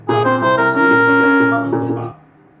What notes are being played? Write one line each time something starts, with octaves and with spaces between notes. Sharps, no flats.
A#2 G#4
C4 C5
C2 C5
C2 A#4
C#4 A#4
A#2
C#4
C#4
A#2
C#4
A#2
A#2